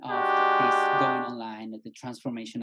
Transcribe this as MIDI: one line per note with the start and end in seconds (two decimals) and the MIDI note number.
0.10 1.36 56
0.10 1.36 62
0.10 1.36 66
0.10 1.36 67